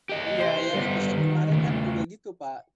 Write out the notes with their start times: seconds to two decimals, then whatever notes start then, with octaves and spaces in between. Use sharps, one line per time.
0.09 G4 D#5
0.40 C5
0.74 G3 B3
1.17 D#3
1.49 C#3 A3